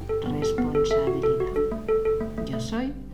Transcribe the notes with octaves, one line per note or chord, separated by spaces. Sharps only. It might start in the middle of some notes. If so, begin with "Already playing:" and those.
A4
B3
A4
B3
A4
A4 E5
F#4
A4
F#4
A4
A3
A4
A4
A3
A3
A3